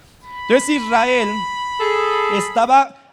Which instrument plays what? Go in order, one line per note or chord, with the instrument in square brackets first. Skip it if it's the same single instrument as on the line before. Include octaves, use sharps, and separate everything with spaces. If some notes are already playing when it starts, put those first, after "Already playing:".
[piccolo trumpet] B5
[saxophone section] G#4 A4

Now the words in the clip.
Entonces Israel estaba